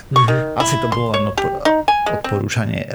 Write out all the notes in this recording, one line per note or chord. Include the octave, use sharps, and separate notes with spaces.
C#6
D#3
E4
C6
C#5
G4
D#4
G#5
G#3
C4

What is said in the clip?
mm-hmm. asi to bolo len odpor- odporúčanie.